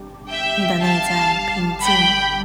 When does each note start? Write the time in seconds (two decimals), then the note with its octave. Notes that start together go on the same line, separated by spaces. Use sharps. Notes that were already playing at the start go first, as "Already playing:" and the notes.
0.29 E5 G5
0.80 F5 A5
1.82 G5 B5